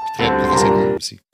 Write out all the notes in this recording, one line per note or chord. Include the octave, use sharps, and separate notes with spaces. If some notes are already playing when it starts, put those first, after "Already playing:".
Already playing: A5
D2 D3 G3 C4
C6
C2 A#2 G3 A#3 D4 A#5